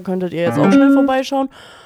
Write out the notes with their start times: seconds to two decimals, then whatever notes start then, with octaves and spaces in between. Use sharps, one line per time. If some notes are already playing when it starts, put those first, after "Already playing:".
0.46 A#2
0.55 D3
0.64 G3
0.72 C#4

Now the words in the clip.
könntet ihr jetzt auch schnell vorbeischauen.